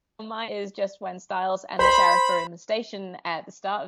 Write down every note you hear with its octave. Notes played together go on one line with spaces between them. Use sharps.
C5 B5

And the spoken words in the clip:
mine is just when Stiles and the sheriff are in the station at the start